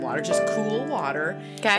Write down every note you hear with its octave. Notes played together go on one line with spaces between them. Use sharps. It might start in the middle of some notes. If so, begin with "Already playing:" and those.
Already playing: C3 E3
A3
G3 D5
D3
E4
G3
D3
G3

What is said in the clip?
water, just cool water Okay.